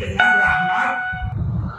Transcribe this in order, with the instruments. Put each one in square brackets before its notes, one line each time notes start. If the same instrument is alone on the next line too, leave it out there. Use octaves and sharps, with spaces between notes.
[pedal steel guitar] F#5